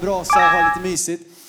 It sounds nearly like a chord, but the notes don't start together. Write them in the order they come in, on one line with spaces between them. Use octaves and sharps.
D6 G#5 E6 A#6 G#6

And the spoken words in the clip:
brasa och ha lite mysigt.